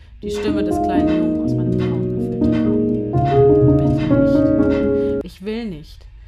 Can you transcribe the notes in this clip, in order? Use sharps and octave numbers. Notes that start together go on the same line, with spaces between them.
G#3
G#3 D#4
G#3 F4
A#3 D#4
A#3
B2
F#3
F#3
A#3
A#2 D#4
G#3
A#2
C#3 F4
G#4
C#3
D#4
C#3
D#4
A#2 D#4
A#2 C#4
A#2 D#4
G#3 C#4
G#3